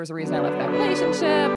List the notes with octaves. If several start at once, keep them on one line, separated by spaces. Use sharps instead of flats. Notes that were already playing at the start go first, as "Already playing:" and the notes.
D3 F#3 B3 D4
B4
D3 G3 B3 G4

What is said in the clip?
was a reason I left that relationship